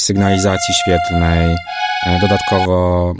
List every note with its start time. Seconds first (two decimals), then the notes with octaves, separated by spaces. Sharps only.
0.13 F5
0.46 F5
1.65 F#5 G#5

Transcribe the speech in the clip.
sygnalizacji świetlnej. E, dodatkowo